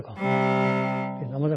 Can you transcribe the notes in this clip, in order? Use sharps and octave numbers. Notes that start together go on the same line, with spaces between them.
C3 G3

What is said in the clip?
kalk böyle. Bir namaza